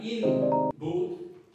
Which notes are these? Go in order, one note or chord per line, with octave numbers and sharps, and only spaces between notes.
C3 D#3 G#3 C4 D#4 C5
D5
A#5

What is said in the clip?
این بود